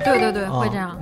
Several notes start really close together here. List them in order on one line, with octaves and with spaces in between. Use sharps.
D5 G5 B4 F#4 F#5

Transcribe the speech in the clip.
对对对对，会这样。